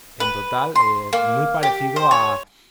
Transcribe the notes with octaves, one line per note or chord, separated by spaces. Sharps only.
B4
C6
A#3
G4
C5
C#5